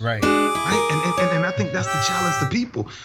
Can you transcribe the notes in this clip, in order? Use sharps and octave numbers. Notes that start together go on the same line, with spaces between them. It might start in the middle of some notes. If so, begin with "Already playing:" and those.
G#3 D4 F#4 G#4 D6
E4
A#4
C#5
G4 G5 E6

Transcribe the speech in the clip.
Right. Right. And, and and I think that's the challenge to people.